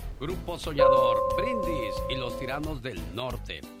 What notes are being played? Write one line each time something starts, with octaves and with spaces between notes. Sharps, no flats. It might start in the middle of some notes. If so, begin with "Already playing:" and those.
C5 C#5 C6